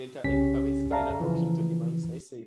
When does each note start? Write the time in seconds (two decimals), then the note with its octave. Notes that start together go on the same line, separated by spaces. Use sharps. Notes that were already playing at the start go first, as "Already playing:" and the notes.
0.24 C2 C#3 C#4 G4 B6
0.91 A4 D5 E5 F5 A5 A#5
1.20 C#3 E3 F3